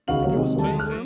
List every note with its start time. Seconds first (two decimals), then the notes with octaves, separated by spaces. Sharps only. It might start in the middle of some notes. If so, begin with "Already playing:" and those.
0.08 C#2 D#3 F#4 F5 F#7
0.24 F#3 G3 A#3 F#4 C#5
0.35 C3 D#3 G#3
0.56 D2 G3 G4 A5
0.79 F6 F#6